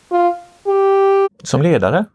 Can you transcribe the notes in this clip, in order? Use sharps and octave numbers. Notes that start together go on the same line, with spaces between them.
F4
G4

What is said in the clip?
Som ledare?